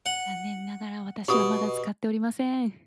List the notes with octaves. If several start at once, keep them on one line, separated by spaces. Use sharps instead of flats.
F#5
B2 G4 D#6